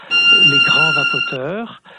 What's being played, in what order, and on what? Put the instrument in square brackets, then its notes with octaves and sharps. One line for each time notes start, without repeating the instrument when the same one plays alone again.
[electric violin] F6